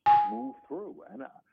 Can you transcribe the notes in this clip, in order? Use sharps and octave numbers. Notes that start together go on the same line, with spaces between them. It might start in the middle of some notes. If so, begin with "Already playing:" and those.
G#5